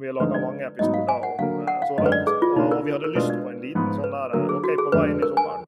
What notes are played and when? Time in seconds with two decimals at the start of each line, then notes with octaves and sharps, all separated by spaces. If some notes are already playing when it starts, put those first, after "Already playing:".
0.20 D3 F3 G#3 D#4 B4
0.34 D5
0.79 G#2 F#3 B3 D#4 D#5
0.94 F5
1.09 G#5
1.23 F#5
1.38 D3 F#3 A#3 F5
1.68 F#5
1.82 F5
1.97 F#2 D3 G#3 D#4 D#5
2.06 B4
2.12 D5
2.27 G#4
2.42 F4
2.56 B2 A#3 D4 D#4 F4
2.71 A#4
3.04 A#4
3.15 B2 G#3 D4 F4 B4
3.30 D5
3.75 G#2 F3 B3 D#4
4.04 B4
4.33 D3 F#3 A#3 A#4
4.49 G#4
4.64 F#4
4.78 G#4
4.92 F2 D3 G#3 D4 B4
5.22 A#4
5.37 G#5